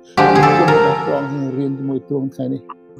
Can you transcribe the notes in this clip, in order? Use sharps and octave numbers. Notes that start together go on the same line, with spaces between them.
D3 F3 G#3 G4
G#4
A4
A#4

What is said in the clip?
ព្រះគុណរបស់ព្រះអង្គហើយរៀនជាមួយទ្រង់ថ្ងៃនេះ